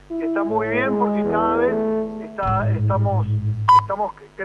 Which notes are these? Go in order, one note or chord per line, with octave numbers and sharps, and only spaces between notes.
E4
A2
G#3
E2
A3
A1 G#2